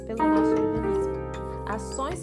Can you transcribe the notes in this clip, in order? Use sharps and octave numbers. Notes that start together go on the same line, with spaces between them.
D#4
A4
A4
G4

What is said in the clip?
pelo nosso organismo. Ações